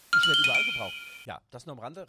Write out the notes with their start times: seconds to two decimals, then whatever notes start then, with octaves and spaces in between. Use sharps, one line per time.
0.13 F6
0.23 F#7
0.34 G7
0.44 D#7
0.55 D7